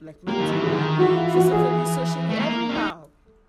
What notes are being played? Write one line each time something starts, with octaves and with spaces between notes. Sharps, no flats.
A#3 G4
D#3
E3
D3 G#4
D#3
E3 F#4
F4
F#4
G#4
A3
A#3
D4
D#4